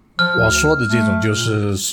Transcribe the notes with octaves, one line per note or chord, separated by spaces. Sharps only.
F3 F6
D2
A3
A#2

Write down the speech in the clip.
我说的这种，就是